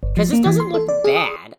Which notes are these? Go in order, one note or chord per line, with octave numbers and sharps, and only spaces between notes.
G1
F3
A#3
E3
C6
A4
D5
G#4
D#6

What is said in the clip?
Because this doesn't look bad.